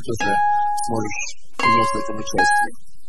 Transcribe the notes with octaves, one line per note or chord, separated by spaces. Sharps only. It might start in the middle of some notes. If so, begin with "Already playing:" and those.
G#5
C#5 C6
G#5